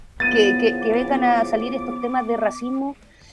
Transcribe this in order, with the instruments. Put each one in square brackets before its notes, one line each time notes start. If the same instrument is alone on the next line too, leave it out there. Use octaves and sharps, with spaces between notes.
[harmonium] E2 C#3 F3 [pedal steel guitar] B3 [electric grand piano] A6 D#7
[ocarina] D6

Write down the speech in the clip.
que, que- que vengan a salir estos temas de racismo